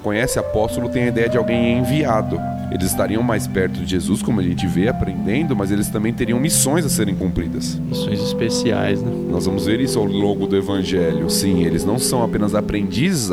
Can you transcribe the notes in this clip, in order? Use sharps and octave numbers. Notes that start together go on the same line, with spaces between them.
B4
C5
F2 D5
B3
C3
G3 D#5
F2 G5
B3 G5
C3 F5
G3 F5
F2 F5
B3 G5
C3
G3
D2
G#3
C3
F3 G5
D2 F5
G#3
C3 G5
F3
D2
G#3 C5
C3
F3
D#2
B3
D#3
G3 B4
D#2 B4
B3 B4
D#3 G4
G3 F4
D#2 G4
B4
B3 G#4
D#3 G4
G3 G4
G#2 G4
C4 G#4
F3 B4
G#3 G#4
G#2 G4
C4 G#4
F3
G#3
G#2
C4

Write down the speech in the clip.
conhece, apóstolo tem a ideia de alguém enviado. Eles estariam mais perto de Jesus, como a gente vê, aprendendo, mas eles também teriam missões a serem cumpridas. Missões especiais, né? Nós vamos ver isso ao longo do evangelho. Sim, eles não são apenas aprendizes